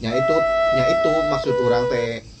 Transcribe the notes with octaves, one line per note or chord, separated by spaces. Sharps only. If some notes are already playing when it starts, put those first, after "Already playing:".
E5
B4